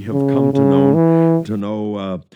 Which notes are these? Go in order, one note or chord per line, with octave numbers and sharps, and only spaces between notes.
C#3
C#3
E3